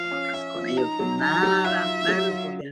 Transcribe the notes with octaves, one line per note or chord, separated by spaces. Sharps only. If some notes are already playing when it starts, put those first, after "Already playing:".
Already playing: F3 F5
C#4
C#4 E5
F3
D#4 A#5
F#3
D#4 A#5
F#3
F4 E5
F4
F#3
F4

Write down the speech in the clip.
tomar clases con ellos, nada, nadie respondía